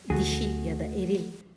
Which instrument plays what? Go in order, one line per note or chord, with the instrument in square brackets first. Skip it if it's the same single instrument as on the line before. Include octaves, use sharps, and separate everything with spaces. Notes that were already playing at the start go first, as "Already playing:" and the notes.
[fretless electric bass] D2 [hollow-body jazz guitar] A3 F#4 G#4